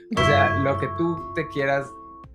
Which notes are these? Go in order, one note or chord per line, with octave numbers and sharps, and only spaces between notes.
F#1 G2 E4 C#6